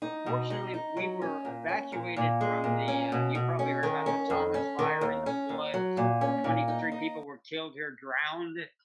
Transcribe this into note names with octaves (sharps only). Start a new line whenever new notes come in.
D#4
B2
D#4
D#4
F#3
C#4
A#2
C#4
A#2
A#2
G#3
A#2
C#4
B2
B2
C#4
D#3
C#4
F2
C#4
D#3
D#2
C#4
D#2
F#3
A#2
C#4
A#2
D#4
D#4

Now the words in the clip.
Fortunately, we were evacuated from the. Uh, you probably heard about the Thomas Fire and the floods. 23 people were killed here, drowned